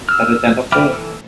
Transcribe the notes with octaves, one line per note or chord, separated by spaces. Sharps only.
E6 F6
E5 G5 B5 D6 F6
E3 A4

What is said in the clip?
ศาสตราจารย์ดร